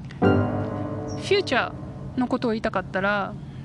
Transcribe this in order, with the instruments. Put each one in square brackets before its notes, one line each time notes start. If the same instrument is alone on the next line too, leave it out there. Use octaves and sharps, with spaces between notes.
[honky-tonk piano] G1 G#2 D3 [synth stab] B3 G4 F6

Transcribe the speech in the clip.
フューチャーのことを言いたかったら